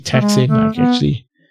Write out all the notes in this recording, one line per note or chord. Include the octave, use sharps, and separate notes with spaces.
A3
G#3
A3
B3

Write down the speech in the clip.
taxing, like actually